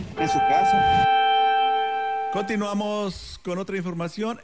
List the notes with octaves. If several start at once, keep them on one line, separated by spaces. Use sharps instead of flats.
A4 G5